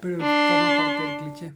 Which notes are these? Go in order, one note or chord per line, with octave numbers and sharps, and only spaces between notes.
D4 C6